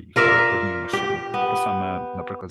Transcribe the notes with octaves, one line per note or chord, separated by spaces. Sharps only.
F4 A#4 D5 E5
G4
B3